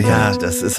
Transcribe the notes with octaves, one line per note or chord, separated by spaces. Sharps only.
B3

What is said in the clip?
Internet. das ist